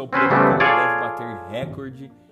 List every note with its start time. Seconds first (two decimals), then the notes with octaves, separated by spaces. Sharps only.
0.13 C4 C#4 B4 C5
0.30 C#3 G3 A3 B3 C4
0.60 F4 G#4 A4 C#5 D5